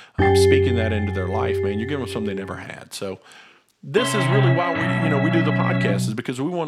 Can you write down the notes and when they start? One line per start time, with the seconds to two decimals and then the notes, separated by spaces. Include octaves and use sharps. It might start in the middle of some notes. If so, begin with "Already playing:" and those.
0.18 F#2 C#4 G4 G#5 A6 C7
3.98 C3 C#4 E5 C6
4.75 B1 G2